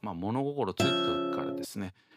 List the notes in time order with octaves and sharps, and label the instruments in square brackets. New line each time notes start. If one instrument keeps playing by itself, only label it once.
[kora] C#3 F3 [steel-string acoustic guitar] E5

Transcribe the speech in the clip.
まあ、物心ついた時からですね、